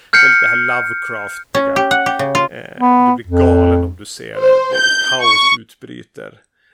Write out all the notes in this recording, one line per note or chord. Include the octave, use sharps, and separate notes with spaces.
F6 G6 C7 C#7
C#4
G4
F#5
G4
C#3
F4
B3
F2
C5
G6
C#6